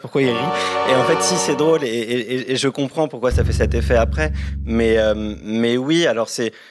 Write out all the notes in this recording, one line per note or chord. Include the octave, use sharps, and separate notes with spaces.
F#2 F#3 F#4 A4 A#4 D5
C#2 F#2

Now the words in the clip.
Pourquoi il rit? Et en fait si c'est drôle et, et, et, je comprends pourquoi ça fait cet effet après. Mais euh, mais oui alors c'est